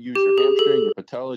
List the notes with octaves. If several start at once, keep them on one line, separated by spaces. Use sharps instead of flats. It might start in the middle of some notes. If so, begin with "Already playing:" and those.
G4
G#4
A4